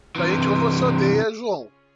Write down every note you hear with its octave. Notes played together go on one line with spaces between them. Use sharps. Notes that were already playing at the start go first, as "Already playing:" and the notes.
C3 E3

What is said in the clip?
da gente, ou você odeia João.